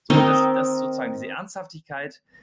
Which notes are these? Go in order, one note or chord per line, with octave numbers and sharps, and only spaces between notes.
D#3 C4 D#4